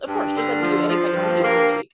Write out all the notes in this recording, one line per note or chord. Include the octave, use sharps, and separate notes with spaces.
G2
D3
F3
F3
G2
A#3